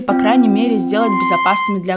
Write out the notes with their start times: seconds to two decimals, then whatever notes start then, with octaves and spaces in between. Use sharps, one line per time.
0.10 C4 F4 G5
1.02 C6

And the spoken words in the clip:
по крайней мере, сделать безопасными для